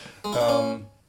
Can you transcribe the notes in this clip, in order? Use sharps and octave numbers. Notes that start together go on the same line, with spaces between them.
G#3
E4
D4
C#4